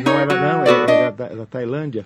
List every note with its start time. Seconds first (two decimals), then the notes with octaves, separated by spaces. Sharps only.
0.06 D#4 A#4 C#5
0.30 F#3 F#4
0.66 B3 F#4 A4 D5
0.88 D4 D#5